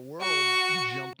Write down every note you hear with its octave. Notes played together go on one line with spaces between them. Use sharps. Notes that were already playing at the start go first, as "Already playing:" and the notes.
F#4 C#6